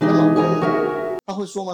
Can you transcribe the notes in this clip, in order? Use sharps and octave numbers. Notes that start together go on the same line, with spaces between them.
E3 G#3 D#4 G4 G#4
G#4 A#4 G#5 A#5
F#4 A#4 E5